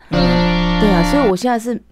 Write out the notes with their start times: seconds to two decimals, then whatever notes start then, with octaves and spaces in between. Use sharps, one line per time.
0.13 D1 F3 D4 F5 A#5 C#6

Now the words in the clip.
嗯，对啊，所以我现在是